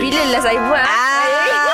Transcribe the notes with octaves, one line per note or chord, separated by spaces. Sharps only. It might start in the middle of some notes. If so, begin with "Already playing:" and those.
Already playing: F4
B3 D5 F5
F4 C5 E5
B3 E5 G#5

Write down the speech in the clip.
Bila lah saya buat Ah.